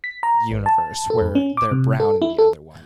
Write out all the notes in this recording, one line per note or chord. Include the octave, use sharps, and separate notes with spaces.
B6
A#5
G#1
A5
A4
F2
C#4
D6
C3
A4
E4
A4